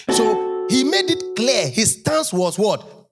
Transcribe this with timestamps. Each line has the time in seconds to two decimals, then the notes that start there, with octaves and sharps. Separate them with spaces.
0.09 C4 F#4 A4